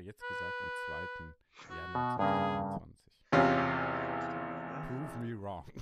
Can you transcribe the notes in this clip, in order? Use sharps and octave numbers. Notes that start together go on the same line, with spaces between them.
B4
F#4
B2
G2 C#3 A#3 G#4
A1 E2 C3 C#4 F4 G4